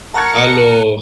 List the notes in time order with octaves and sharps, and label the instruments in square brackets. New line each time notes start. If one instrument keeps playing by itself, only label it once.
[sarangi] A#4 [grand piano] F#5 C#6 G#6 [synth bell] A5 A#5 F#6 [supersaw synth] C#7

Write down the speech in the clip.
a los